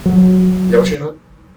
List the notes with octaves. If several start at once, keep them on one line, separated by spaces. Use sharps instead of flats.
F#3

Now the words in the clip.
я очень рад.